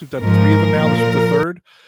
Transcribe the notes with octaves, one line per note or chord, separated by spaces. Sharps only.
G#2 F3 A#4
A#2 F3